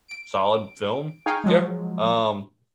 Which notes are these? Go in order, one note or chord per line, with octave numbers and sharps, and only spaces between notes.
D7
D#4 G#4 F5 G5 G#5 C#6
F3 F#3 G#3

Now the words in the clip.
solid film. yeah. Um,